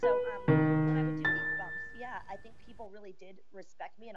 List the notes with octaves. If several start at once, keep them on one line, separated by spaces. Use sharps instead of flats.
B4
D#3
A6